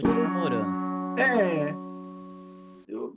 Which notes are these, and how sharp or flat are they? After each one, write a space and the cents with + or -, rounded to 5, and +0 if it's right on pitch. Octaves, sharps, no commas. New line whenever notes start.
F#3 +0 C#4 +30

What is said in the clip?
tô. Te namorando. É. Eu